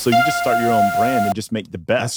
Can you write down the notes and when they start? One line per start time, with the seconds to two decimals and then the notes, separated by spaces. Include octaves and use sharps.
0.12 F5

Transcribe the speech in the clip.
So you just start your own brand and just make the best.